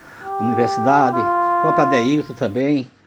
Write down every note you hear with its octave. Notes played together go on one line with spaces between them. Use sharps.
G4
F4